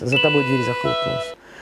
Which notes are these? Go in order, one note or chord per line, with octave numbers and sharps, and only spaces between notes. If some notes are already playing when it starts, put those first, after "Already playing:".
B4 E7 F#7
E5